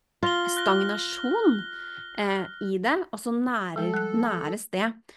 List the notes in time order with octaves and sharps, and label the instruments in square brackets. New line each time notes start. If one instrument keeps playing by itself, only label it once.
[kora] F4 [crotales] F6 A#6 G7
[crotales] F#6 A#6
[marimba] F3 G#3 [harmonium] A4
[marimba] G3 F#6